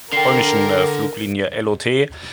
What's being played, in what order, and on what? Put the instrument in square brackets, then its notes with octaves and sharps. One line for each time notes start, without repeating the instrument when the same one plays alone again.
[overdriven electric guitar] D3 [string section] A#4 [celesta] G5 C7